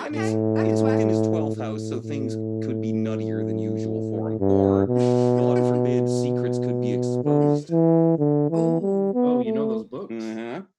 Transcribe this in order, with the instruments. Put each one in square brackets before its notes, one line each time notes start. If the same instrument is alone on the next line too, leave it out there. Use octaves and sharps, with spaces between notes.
[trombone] A2
A2
A2
G2
B2
D3
E3
D3
E3
G3
B3
A3